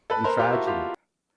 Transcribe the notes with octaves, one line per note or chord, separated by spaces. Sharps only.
A4 B4
A#4 C5
F4 G4
E4 F#4
F4 G4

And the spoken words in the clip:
in tragedy.